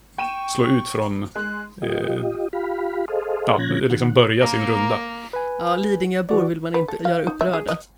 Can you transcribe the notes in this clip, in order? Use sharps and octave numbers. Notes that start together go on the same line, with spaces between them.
G5 C#6 D#7 E7
G#3 F#6
F4 G4 D#5
F4 G4 F5 B5
G#4 A4 C5 D#5 F5
A#2 F3 C#4 F#6 G#6 A#6
D#3 F#5
A#3 A#4
B4 G#5
E3 F#4 D5
B4
A4
F5
D#4
E5
G#4
D#5